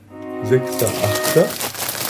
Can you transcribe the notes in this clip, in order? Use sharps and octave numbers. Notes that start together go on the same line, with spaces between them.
C4 D#4 F#4
D#5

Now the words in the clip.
6.8.